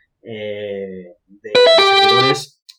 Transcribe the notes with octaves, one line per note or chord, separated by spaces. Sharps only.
B4
E5
G4